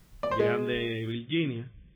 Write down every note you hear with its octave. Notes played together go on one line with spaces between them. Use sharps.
D5
C5
G#3